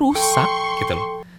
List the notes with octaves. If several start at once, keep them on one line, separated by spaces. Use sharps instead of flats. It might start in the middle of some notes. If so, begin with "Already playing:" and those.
A4 G5 C6 C#6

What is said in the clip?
rusak gitu loh.